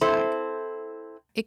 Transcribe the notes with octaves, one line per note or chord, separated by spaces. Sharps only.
C4 E4 A4 C5